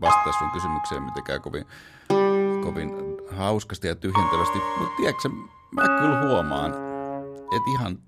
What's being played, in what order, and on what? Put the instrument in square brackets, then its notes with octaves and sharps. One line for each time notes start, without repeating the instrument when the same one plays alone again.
[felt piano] G#5 C6 D#6
[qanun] G3
[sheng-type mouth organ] D4 A#4 C#5 [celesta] A#5 [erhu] C6 [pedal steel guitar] C#6
[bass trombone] C#4 [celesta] D#6 F#6 E7
[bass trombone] C#3
[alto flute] B5